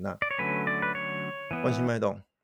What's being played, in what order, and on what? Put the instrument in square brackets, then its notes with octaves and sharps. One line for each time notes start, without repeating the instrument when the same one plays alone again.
[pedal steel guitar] D5
C#5
D3 F#3 A3 C#4 B4
D5
B4
C#5
E3 B3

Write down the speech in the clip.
那关心脉动，